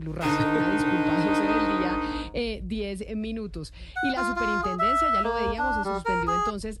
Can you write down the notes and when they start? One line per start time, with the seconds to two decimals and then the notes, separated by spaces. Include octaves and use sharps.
0.22 G#2 D#3 D4 D#4
3.96 F#5
4.17 F4
4.36 F4
4.63 G#4
4.79 E5
5.24 A#3
5.58 D4
5.84 G3
6.05 A#4
6.27 G#4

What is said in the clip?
Blue Radio, una disculpa, 12 del día, 10 eh, minutos. Y la superintendencia, ya lo veíamos, suspendió entonces